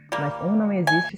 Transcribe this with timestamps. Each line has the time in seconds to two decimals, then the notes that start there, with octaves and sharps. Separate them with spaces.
0.12 G3 A#3
0.87 G#5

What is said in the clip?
mas um não existe